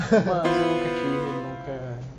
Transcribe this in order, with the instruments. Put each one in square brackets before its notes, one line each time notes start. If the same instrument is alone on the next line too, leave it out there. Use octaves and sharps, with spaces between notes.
[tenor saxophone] B3 [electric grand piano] E4 F4 C5